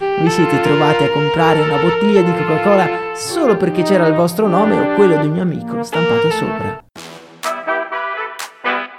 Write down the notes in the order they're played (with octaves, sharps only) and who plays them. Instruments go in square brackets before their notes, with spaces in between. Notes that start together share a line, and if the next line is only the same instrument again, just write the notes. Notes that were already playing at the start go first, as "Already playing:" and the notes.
Already playing: [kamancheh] G4
[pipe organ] F4 [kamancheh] A4
[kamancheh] A#4
[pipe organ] A4 [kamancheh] A#4
[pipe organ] F4 [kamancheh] A4
[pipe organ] F4 [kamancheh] G4
[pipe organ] D#4
[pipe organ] D4 [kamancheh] G4
[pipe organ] A#3
[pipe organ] A#3 [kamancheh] A#4
[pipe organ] A3 [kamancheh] A4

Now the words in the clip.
vi siete trovati a comprare una bottiglia di Coca-Cola solo perché c'era il vostro nome o quello di un mio amico stampato sopra.